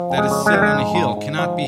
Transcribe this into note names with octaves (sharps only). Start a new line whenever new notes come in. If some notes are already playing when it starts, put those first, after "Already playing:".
Already playing: F3
F2
G#3
C#3
G#3
F2 G3
G#3
G#2
G#2
G#2
F3